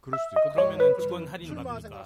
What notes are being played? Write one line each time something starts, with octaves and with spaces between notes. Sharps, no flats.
E5
D#5
C#5
B4